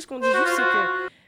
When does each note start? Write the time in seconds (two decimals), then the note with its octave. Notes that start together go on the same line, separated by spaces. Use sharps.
0.22 C5
0.34 F#4
0.45 F4
0.57 F#4